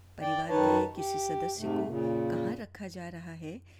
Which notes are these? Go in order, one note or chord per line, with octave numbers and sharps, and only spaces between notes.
D5 G5
F#2 D#3 D#4 B4 C#5 A5
G4
G#2 C3 A3
A#2 C#3